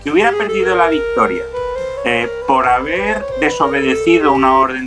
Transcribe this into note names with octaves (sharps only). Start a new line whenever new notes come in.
G4
G#4
A4
A#4
B4
C5
C#5
A#4
B4
C5
B4
C5
C#5
C5
B4
A#4
A4
A4
A4
G4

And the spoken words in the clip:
que hubiera perdido la victoria eh, por haber desobedecido una orden